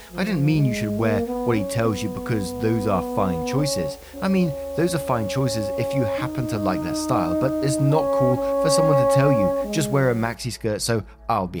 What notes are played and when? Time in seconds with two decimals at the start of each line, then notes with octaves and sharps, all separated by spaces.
0.11 F3
0.55 G#3
0.98 A#3
1.27 B3
1.56 C#4
1.85 B3
3.58 C#4
4.15 C#4
6.19 D#4
7.91 C#4
8.35 C#4
9.64 G#3
9.94 F#3